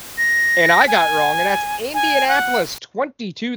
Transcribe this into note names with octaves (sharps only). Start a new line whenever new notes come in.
A#6
G#5
G#5
F#5